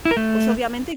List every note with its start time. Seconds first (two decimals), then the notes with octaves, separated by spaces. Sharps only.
0.05 E4
0.11 A#4
0.17 A3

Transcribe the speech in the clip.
Pues obviamente, y